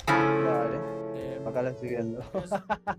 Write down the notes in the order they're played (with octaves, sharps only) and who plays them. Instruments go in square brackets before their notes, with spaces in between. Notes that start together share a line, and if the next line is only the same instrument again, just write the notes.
[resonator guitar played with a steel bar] C#3 F3 A3 C#4 E4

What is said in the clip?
Dale, Em, acá la estoy viendo. esos,